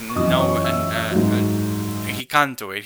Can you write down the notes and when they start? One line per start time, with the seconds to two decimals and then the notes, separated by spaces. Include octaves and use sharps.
0.10 C#6
0.15 F#2 E3 D#5 D#6
0.40 C#5 C#6
0.64 E5 E6
1.11 G#2 F#3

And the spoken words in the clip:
No, and uh, uh, he can't do it.